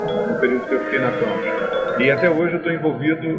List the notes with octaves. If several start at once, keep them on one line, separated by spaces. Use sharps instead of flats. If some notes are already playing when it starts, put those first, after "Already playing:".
Already playing: G#4
B4
G4
F#4
D#4 C5
C5
B4
E4 A#4
E4 C5
F#4 B4
F#4 C5
F4 C#5
E5
E4 E5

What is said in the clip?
no período que eu fiquei na campus. E até hoje eu estou envolvido